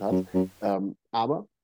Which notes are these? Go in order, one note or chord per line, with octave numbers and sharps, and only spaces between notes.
F#2
F#2